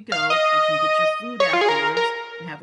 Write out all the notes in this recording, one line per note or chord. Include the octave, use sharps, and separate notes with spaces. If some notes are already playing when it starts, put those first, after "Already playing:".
F5
D#5
C#5
F4
G#4
A#4
A#4